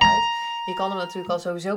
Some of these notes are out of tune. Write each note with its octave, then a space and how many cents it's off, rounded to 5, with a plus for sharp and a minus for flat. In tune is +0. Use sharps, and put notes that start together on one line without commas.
A#5 +5